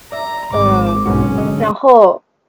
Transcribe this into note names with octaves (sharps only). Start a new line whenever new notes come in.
D5 E5 A#5
G#1 D6
B1 G#2 C#4 F#4
D3 G#3 D#5